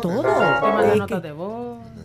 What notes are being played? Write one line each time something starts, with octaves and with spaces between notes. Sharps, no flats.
C3 F4
G2 C#4 F4 A#5 F6
C2 D3 C#4 E5 C#6
F2